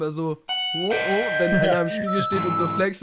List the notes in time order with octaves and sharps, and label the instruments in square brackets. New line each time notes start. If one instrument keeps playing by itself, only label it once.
[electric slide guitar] F#5 [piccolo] F#7
[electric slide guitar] D5 D#5 F#5 [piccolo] G6
[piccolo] E6
[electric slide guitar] G#2 E3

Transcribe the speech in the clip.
wir so, oh, oh, wenn einer im Spiegel steht und so flex,